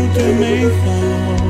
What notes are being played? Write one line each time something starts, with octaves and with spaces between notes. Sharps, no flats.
B4
G#4
G#4
G#4
A#4